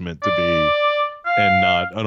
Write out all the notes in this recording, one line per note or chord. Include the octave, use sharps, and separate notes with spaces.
D5
F5